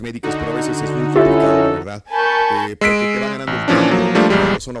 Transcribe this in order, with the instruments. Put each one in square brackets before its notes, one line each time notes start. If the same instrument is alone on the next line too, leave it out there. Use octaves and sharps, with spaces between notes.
[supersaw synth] D3 D#4 F#4
[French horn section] C#4 E4 [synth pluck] F4 G4 E5 [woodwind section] A4
[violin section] A#4 G#5 A5 B5 C#6 G6
[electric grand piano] G#3 E6 B6 D7
A1
A#2 E3 F3 C#4 D4
F3 F#3 A#3
F3 G3 A3 A#3 D4 F4
A#1 E2 G3 G#3